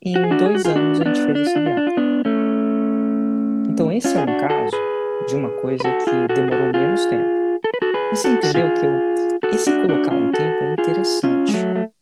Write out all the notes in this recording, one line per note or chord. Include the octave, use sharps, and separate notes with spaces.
F#4
G#4
D4 F#4
G#4
F#4
F4 G#4
D4 F#4
F4
B3 D4
D4
F4
D4
F4
D4
F4
B3 D4
A3 C#4
C#4 F4
G#4
D4 F#4
F#4 A4
G#4 B4
B4
F#4 A4
F4 G#4
F#4 A4
G#4
F#4 A4
F4 G#4
A4
B4
F#4 A4
G#4 B4
F#4 A4
F#4
F4 G#4
F#4 A4
D4 F#4
D4 F#4
C#4 F4
F#4 A4
F4 G#4
C#4 F4
G#3
F#3 A3
A3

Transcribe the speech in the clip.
E em dois anos a gente fez essa viagem. Então esse é um caso de uma coisa que demorou menos tempo. Mas você entendeu Sim. que eu, esse colocar um tempo é interessante.